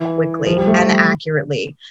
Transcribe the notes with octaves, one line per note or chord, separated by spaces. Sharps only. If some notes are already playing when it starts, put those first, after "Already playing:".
Already playing: E3
F3
G3
A3
G3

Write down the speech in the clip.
quickly and accurately.